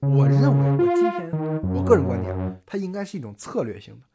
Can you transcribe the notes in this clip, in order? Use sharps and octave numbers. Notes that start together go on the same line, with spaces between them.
C#3
F4
D#3
F#2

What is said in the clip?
我认为，我今天我个人观点啊，它应该是一种策略性的。